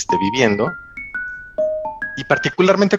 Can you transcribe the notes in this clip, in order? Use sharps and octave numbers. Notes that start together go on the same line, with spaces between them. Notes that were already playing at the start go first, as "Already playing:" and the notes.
A#5
B6
F6
C#7
F#6
D#5
A5
G#6
G6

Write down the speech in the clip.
esté viviendo. Y particularmente